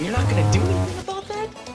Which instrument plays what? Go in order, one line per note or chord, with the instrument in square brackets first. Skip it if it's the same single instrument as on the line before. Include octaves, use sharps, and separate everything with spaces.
[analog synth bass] F#2
G#2
F#2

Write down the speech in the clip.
You're not gonna do anything about that?